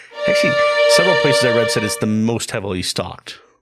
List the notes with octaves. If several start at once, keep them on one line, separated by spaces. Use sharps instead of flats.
A#4 D5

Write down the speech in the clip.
Actually, several places I read said it's the most heavily stocked